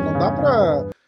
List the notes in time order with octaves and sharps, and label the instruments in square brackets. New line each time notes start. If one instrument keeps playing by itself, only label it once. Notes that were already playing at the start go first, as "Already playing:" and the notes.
Already playing: [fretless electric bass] E2 G2 [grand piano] C#4
[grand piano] C#3
C#3
B3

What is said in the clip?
Não dá pra.